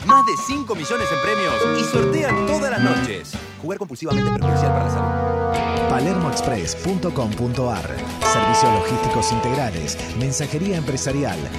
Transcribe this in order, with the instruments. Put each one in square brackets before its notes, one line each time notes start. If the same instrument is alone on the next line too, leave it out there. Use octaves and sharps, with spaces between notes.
[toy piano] C#6
[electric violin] C#5 D6
[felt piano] D#3 A#3 A#4
D#2 C3 G3
[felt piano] C2 C#6 B6 [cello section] G#3
[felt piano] B2 [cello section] B3 C4 [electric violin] G6
[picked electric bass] A1 B2 G3 [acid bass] G#4
[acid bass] F2 [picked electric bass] C#3 [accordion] A#3 B3
[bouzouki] A3 A4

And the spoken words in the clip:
Más de 5 millones en premios y sortea todas las noches. Jugar compulsivamente es perjudicial para la salud. palermoexpress.com.ar Servicios logísticos integrales, mensajería empresarial,